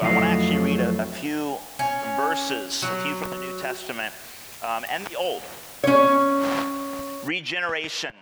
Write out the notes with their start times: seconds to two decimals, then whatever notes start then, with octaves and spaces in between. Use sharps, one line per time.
0.02 F2 F#3 A3 E4 D#5 F5
1.79 C#4
2.82 F#3
5.84 C#4 C#5